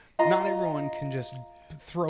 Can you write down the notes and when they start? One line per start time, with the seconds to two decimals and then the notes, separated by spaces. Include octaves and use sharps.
0.19 F4 D#5 A#5